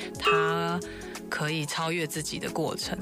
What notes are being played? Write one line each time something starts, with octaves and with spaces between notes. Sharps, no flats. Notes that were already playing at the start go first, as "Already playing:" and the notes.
G#4 D6 E6 F7